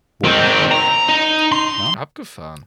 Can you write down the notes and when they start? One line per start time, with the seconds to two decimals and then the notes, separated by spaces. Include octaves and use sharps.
0.24 D#3 C4
0.71 A#5
1.09 D#4
1.52 C6